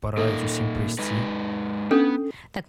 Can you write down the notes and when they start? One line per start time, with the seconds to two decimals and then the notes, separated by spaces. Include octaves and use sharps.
0.17 A#2 A#3 D#4 A4
0.99 G#3 D#4 B4
1.91 B3 C#4 D4 A4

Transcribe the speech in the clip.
параіць усім прыйсці так